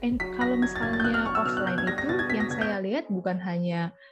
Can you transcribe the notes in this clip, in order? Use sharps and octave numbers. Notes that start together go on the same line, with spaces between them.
F#3 B6
F#3 A#6
F#3 G#6
A6
A2 G#6
A6
G6
B2 F#6
F6
F#3 C#6
E6
B2 F6
F#6
B2 G6
G#6
G3 A#6
A#6
B2 A6
G#6
B2 B6
A#6
B2 G#6
G6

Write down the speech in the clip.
And kalau misalnya offline itu yang saya lihat bukan hanya